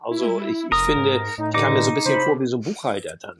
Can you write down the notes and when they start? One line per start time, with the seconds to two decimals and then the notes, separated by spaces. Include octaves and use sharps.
0.11 E4
0.72 F1 A#4 D#6
0.97 G#2
1.38 A2 D#4
1.54 G2 D3 D#4 D6 C#7
2.06 C#3 C5 B5